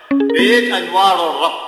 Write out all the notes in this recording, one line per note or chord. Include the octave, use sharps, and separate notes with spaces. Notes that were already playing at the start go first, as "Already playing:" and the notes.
C#4
G#4
A#4
B3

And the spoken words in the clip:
بيت أنوار الرب.